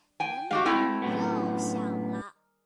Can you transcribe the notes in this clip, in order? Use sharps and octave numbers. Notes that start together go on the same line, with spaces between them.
G5 G#5
G#3 F#4 G4 F5
A3 C4 E4
F#2 A2 B3